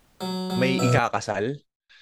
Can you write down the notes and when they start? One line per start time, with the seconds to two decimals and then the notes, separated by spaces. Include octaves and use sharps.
0.21 F#3
0.50 F#3
0.79 B2 E5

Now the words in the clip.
may ikakasal,